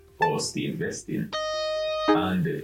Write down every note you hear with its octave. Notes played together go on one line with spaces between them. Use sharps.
A5
D#5
D#4 G#4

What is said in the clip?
for us to invest in? And